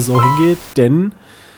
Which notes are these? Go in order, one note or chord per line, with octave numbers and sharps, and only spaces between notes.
B5 C6 E6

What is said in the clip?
Sau hingeht, denn